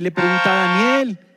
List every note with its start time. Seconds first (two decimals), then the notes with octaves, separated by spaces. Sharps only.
0.17 C5 F5 G5 A5 A#5 C#6